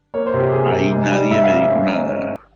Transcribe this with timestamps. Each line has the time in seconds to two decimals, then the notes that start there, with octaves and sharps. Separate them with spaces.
0.14 A#3 C#5
0.26 C5
0.34 C3
0.40 G4
0.52 A#3 G#4
0.72 C3
0.92 G#2
1.12 G3
1.31 G#2 E5
1.44 F5
1.50 G#2
1.56 E5
1.70 C#4
1.89 G#2
2.09 C#4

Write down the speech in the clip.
ahí nadie me dijo nada,